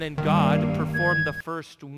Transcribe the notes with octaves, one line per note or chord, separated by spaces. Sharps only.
G2 D#3 A#3
G#6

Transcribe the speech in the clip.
then God performed the first